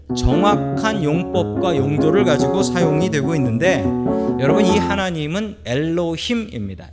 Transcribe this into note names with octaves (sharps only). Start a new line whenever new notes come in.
B2
A3 D4 F4
C#3
F#3 C#4
C#3
F#3 C#4
G#2
G#3 C#4 F4
G#2
G#3 C#4 F4
B2
F#3 C#4 G#4
B2
F#3 C#4 G#4
A2
F#3 C#4
A2
F#3 C#4
B2
F#3 A3 C#4
B2
F#3 A3 C#4
F2